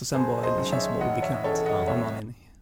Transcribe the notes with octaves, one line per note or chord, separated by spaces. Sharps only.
F#1 G#4 C5
C5 D#5
F#2 D#3 G#3
C#5 E5
E1 D#5 F#5
C#5 E5
E2 C#3 A4 C#5
D#5 F#5
C2 C#5 E5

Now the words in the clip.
Och sen bara, det känns bara obekvämt Ja. av någon anledning.